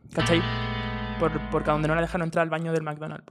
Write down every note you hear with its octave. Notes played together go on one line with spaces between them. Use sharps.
A1 A#2 G#3 A3 B3 G4